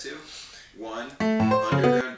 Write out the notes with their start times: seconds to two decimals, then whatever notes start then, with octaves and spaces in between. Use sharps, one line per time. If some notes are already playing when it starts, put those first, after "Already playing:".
1.20 A3
1.40 A2
1.51 C5
1.72 C#3
1.84 B3